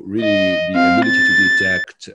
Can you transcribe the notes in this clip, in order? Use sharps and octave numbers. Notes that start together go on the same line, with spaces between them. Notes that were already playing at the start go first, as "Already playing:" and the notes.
D#5
C4 F5
A6